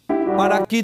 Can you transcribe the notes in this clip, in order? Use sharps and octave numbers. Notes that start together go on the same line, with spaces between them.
E4 G4
G3 F#4
G4
F#4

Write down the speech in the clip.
para que